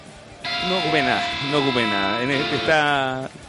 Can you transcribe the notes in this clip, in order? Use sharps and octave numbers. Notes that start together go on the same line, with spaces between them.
E4 F5
A2 F4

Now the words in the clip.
No ocupé nada, no ocupé nada. En este está